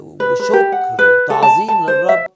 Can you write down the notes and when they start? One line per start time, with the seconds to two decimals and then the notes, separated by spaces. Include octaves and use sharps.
0.20 B4
0.40 B4
0.53 G4
0.72 F#5
0.99 B4
1.30 A4
1.43 A5
1.68 A5
1.88 C5
2.09 E5